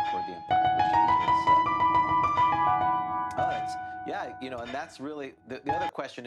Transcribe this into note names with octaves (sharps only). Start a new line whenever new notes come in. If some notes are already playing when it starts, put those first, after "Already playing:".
Already playing: G#5
F#5
F#5
G#5
A#5
B5
B5
B5
D6
B5
B5
B5
D6
B5
G#5
F#5
F#5
F#5
G#5